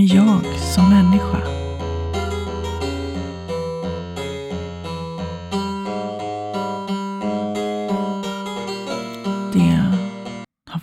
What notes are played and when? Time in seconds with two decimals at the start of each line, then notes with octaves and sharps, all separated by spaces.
0.10 C#3 C5
0.27 A#4
0.43 E2 G#4
0.61 F4
0.78 G3 E4
1.12 E2
1.45 C#3
1.80 E2
2.14 G3 F4
2.31 G#4
2.47 E2
2.64 A#4
2.81 C#3 G4
3.15 F2
3.48 E3
3.83 F2
4.16 C#3 G#4
4.51 F2
4.84 E3
5.18 F2
5.52 G3 G4
5.85 G#2
6.19 G#2
6.54 G3
6.88 G3
7.21 G#2
7.55 G#2 G#4
7.89 G3
8.23 G3 A#4
8.46 G#4
8.56 A#2
8.67 G4
8.87 C#4
8.90 A#2 E4
9.25 G3
9.58 G3
9.92 A#2
10.26 A#2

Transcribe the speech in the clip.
är jag som människa. Det har